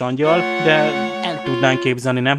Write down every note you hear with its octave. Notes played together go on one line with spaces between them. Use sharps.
A3 F4 C#5 F#5
F4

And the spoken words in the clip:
Angyal, de el tudnánk képzelni, nem?